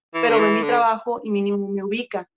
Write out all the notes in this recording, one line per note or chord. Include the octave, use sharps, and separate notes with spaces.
E3
D3
E3
D3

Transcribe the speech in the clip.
pero ve mi trabajo y mínimo me ubica.